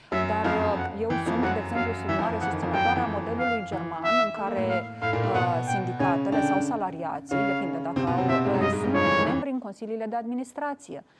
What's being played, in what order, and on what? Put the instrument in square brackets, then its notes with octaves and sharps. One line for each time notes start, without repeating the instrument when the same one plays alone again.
[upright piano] F#2 F#3 [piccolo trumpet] E5
[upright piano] F2 F3 [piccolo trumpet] F5
[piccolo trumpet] F#5
[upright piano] E3 [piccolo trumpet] G5
[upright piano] F2 F3
[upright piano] F#2 F#3 [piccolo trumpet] F#5
[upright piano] F#2 F#3 [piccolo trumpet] F5
[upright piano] E3 [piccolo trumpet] E5
[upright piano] F2 F3
[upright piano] E3 [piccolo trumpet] F#5
[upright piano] D#3
F2 F3
[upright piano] F#2 F#3 [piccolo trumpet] G5
[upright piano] F2 F3
E3
[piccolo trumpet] F5
[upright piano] E3
[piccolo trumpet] E5
[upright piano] A3
A#3
A2 A3
[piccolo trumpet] F5
[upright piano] A2 A3 [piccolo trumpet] F5
[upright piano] A#2 A#3
A#2 A#3
[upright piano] B2 B3 [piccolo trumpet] F#5
[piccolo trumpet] G5
[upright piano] C#3 C#4 [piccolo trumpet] G#5
[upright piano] D3 D4 [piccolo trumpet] G5
[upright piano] C#3 C#4 [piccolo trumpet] F5
[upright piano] C3 C4
B2 B3
C3 C4
[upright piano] C3 C4 [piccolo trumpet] E5
[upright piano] G#2 G#3
F#2 F#3
[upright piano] G2 G3 [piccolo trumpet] D#5
[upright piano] G#2 G#3
G2 G3
[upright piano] F2 F3 [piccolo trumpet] C#5
[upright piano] E3
D#3
E3